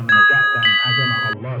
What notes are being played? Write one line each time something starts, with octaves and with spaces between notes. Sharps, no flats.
D#6 G#6
B6 F#7